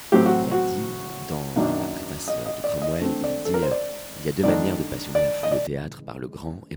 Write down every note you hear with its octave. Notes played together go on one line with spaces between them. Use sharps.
A2 F#3 C4 G4
F#4
F#4
F#2 D#3 F#3 A#3 D4
D#5
D#5
D5
D#5
D3 A3 C4
D5
A4
A#4
C5
D5
G2 D#3 A3 D4 D5
D5
D#5
D5